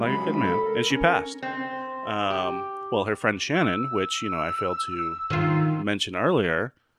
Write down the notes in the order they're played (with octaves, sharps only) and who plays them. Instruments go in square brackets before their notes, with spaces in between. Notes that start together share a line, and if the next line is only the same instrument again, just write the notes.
[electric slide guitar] C3 F#3 G#3 [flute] B5
[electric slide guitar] A4
[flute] A#4
[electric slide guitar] C#4 [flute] A#4
[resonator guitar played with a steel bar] C4
G4
[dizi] E6
[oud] D#3 F4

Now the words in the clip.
like a good man, and she passed. Um, well, her friend Shannon, which you know I failed to mention earlier,